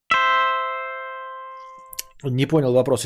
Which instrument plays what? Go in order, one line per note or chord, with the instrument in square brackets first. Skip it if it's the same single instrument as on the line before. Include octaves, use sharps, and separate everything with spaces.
[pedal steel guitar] C5 E5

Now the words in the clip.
Не понял вопрос.